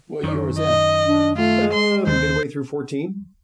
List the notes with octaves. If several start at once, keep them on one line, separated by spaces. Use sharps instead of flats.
F#2 D#3
D#5
D4
A3 F4
G#3 C6
D#2 C5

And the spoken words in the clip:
What year was that? Uh, midway through 14.